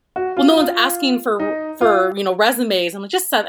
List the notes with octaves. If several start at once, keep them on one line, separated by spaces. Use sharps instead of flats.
F#4
F4
F4
D#4
F4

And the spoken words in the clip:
"Well, no one's asking for for you know resumes." I'm like, just send.